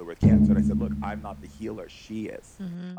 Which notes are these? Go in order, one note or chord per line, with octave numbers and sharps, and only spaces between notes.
D2 G#2 A3